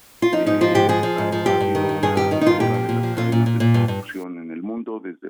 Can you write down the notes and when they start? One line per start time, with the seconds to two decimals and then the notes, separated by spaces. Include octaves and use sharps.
0.22 F4
0.32 F3 D#4
0.46 G#2 D#4
0.61 F3 F4
0.75 G#2 G4
0.89 F3 G#4
1.03 F3
1.18 G#2
1.32 F3
1.46 G2 G4
1.60 G2
1.75 D#3
1.89 G2
2.03 G2 G#4
2.17 D#3 G4
2.31 D#3 D#4
2.41 D#4
2.46 G2 F4
2.60 A#2 G4
2.74 F3
2.89 A#2
3.03 F3
3.17 A#2 F4
3.32 A#2
3.46 A#2
3.60 A#2
3.74 G2
3.88 G2